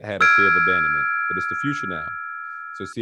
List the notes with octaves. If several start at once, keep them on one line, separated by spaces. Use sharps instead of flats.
E6 F6 G#6 D7